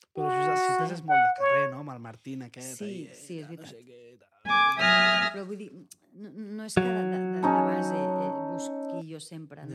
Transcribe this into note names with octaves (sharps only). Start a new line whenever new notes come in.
F#4
F#5
C#5
G#5 D6
F#3 E5 G#5 D#6 F6 A#6
F#3
C#4 D#4 A4